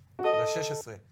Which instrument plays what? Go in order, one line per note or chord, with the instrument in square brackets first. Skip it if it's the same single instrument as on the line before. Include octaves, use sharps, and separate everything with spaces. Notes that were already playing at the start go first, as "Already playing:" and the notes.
[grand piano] F#4
[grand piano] A4 [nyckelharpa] D#5